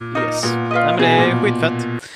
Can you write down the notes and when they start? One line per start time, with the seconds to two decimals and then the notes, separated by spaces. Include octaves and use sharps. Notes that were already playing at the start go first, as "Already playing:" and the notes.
Already playing: A#2
0.15 D#4 A#4
0.43 A#2 B3
0.71 F4 B4 D#5
0.99 B2 G#4
1.18 A#2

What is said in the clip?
Yes. Nej men det är skitfett.